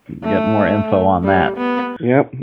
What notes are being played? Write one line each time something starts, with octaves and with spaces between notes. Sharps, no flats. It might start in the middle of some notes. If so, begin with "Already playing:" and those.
A3
G3
B3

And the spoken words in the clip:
get more info on that. Yep.